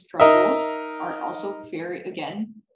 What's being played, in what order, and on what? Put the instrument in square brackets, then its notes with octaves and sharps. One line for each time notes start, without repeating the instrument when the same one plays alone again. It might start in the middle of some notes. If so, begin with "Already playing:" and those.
[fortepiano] D#4 A#4 D#5 E5